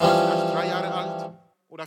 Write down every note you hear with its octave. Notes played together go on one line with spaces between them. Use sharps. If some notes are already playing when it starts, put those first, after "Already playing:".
E3 F3 G3 C#4